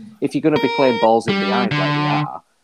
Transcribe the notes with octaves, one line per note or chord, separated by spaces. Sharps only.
A#4
G3
D3